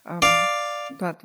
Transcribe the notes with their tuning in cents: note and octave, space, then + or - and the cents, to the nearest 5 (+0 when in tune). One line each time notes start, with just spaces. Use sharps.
D5 +5 F5 +0